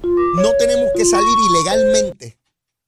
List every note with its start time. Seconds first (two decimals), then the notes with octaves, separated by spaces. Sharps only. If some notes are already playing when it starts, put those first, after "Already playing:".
0.04 F4
0.17 D6
0.38 C#5
0.95 F4
1.13 C#6
1.25 C#6
1.71 C5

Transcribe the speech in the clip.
no tenemos que salir ilegalmente